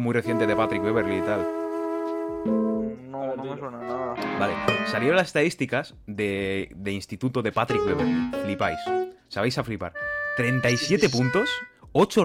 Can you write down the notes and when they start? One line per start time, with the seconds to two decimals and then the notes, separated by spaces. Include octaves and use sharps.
0.23 E4 G#4
2.45 A3 C5
3.81 F#4 E5
4.17 C3 G#3 D#4 F4
4.41 G3 G#3 D#4 G4
4.68 A3 D#5
4.98 A#3
7.70 G#4
7.87 D3
7.99 E2
8.33 C#4
8.61 F5
8.86 F#4
9.96 D5
11.22 B4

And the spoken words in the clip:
muy reciente de Patrick Beverly y tal. No, no me suena nada. Vale, salieron las estadísticas de, de instituto de Patrick Beverly. Flipáis. Sabéis a flipar. 37 puntos, 8